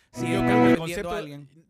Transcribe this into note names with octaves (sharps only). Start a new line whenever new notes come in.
B2 B3 E4